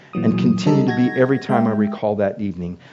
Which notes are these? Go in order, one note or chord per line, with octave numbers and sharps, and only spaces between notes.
A#2 E3 F#3 D#6
C#3 G3 D#4 A4
F#4 G#6 A#6
G#3 E5 G5